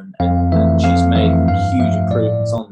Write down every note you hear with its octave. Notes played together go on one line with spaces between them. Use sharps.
F2 F5
E3 A3 E5
F2 F5
E3 A3 E5
G2 F5
F3 A3 E5
A2 D5